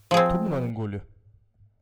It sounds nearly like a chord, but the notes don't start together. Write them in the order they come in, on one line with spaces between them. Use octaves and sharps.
F3 G#4 C4